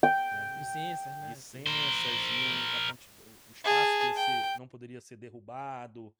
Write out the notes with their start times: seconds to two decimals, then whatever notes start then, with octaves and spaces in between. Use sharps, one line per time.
0.03 G5
1.67 A#4 C5
3.65 G#4 A5
4.16 G5